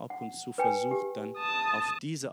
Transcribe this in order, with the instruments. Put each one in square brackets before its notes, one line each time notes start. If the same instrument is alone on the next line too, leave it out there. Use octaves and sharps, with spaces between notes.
[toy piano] F#5
B4 G5 G#5
G4
[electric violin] A5 D#6